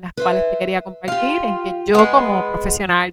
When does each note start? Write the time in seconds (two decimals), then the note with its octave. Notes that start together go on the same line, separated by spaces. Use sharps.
0.17 B4 C5 E5
1.08 F4 G4 F5
1.95 G#3 B3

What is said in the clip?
los cuales te quería compartir, en que yo como profesional